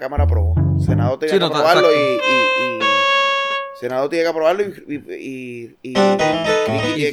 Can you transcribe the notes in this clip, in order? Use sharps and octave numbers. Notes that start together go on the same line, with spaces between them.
E2
F#2 C#3 E3
G#2 D#3 G3 D4
D5
C5
C#5
G3 C4 D4 F#5
D#3 D#4 B4
E3
D#4 A4 B4
A2
B3 D#4